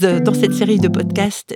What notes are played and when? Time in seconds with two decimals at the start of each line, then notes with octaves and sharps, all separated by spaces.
0.12 D3 B3
0.47 F#3
0.79 G#2 F3